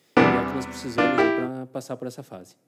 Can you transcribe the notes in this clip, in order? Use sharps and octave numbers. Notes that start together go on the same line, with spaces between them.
E2 C3 E3 G3 B3 D4
D4 F4
E4 G4